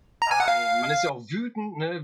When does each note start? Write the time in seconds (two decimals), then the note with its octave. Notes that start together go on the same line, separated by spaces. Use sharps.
0.22 A#5
0.31 G#5
0.40 F#5
0.48 F5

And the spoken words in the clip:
ah, man ist ja auch wütend, ne?